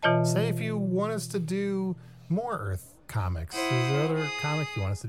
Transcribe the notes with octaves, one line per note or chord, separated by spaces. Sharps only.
B2 E3 F4 C#5 D#5 A5
E4 C5 F#5 D#6
G#4 D#6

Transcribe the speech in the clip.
say if you want us to do more Earth comics. Is there other comics you want us to